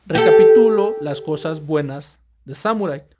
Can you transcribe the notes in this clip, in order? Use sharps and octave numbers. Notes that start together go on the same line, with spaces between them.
G4 A4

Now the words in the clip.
Recapitulo las cosas buenas de Samurai.